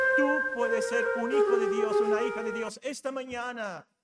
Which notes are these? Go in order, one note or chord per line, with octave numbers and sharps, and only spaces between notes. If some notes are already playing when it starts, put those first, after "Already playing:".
Already playing: C5
C5
A#4
A#4
C5
A#4
G#4
G4
G4
G#4
G#4
G#4
A#4